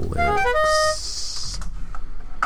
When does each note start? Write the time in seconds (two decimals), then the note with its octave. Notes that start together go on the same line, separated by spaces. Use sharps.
0.18 F5
0.27 G#4
0.36 G5
0.45 B4
0.54 D#5